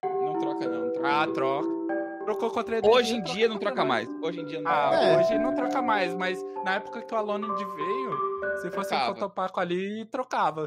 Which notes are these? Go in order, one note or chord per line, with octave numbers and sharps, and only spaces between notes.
G4 F#5
E4
B4
E4
G4
E4
D5 G5
G4
G4
D5 F#5
D5
G4
F#4
D4
B4
D5 F#5
E5
F#4 E5
D4
C5 F#5
G4
G4
C5 A5
C5
G4
D6
D5 C6
G4 C6
G4 D6
D5 F#6
D5